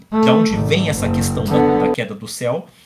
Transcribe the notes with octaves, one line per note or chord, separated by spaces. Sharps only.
A3
G#1
F#1
D3 B3